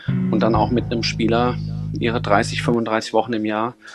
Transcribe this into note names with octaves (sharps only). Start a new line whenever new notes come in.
C3 F#3
G#1